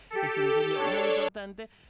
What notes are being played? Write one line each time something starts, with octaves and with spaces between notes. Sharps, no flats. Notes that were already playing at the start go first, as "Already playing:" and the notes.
G4 A4
D4 A4 C#5